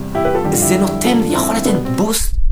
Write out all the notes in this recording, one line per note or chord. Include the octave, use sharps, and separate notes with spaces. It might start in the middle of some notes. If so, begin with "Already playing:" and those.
Already playing: E2 C3 G3
E4 G4
G4 B4
F4 A4
F2 D3 G3 G4
F4
E4 G4
F4 A4
D4
C4 E4
B2 G3 B3 D4
C4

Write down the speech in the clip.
זה זה נותן, יכול לתת בוסט